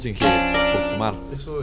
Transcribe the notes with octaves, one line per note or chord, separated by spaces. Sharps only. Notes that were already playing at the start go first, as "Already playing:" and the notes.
F3 C#4 D4
A#4 D5